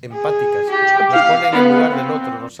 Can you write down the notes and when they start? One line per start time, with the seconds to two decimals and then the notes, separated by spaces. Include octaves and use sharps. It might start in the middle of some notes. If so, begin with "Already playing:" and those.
0.12 G#4
0.69 G4
1.13 F5
1.53 B3
1.89 C4